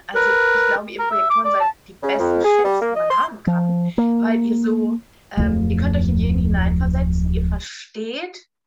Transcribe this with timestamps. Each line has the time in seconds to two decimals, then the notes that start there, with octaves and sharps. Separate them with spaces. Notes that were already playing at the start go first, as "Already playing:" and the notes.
0.15 A#4 B4
0.99 A#4
1.11 E5
1.30 D6
1.45 D5
1.60 A5
2.03 C#3
2.19 F2
2.43 G#4
2.64 G3
2.81 A#3
2.94 D#5
3.10 C6
3.47 F3
3.98 A#3
5.37 D1 F2